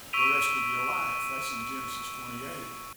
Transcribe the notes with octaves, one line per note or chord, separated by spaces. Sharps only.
C#6 E6 B6 D7 D#7 F7